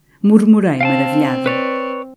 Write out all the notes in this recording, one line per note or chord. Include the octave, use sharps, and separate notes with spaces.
C4 F5 G5 A5
B4 C#5 D5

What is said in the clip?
murmurei maravilhado.